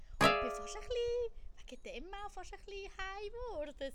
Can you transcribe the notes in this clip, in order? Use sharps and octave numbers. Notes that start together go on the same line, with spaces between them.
G#4 D5 E5 F5